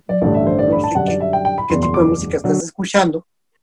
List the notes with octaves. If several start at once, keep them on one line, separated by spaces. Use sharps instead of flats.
D5
A1 G2 D3 A3 D4 D5
E5
C5
D5
B5
A5
F#2 D3 G3 D4 F#5
D5
E5
G5
G5
B5
F#1 E2 B2 C6
C6
D6
D3 F#3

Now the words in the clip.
No sé qué qué tipo de música estás escuchando.